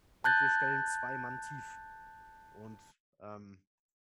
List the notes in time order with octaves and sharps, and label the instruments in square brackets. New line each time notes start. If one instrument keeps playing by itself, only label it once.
[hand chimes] A5 F#6 G6 A6